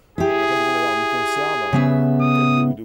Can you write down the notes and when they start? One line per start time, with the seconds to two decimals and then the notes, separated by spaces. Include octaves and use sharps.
0.18 E4 G4 G#4
1.73 C#3 B3 E5
2.21 D#6